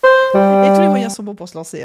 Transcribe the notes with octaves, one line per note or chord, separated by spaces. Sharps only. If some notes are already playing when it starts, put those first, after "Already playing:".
C5
G3